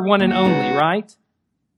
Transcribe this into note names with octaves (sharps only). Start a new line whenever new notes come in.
D#2 F#4
C#3 G#3 B3 D#4